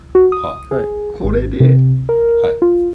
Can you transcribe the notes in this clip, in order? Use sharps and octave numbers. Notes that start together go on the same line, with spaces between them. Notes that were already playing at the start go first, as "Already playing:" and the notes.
F#4
D#6
G#4
G#1
C3
A#4
F4